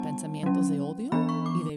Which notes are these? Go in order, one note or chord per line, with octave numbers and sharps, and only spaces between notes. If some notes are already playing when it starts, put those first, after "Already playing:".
Already playing: G3 B3 D4 A5
F#3 C#4
E3 B3 D4 B5
C#6
D6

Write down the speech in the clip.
pensamientos de odio y de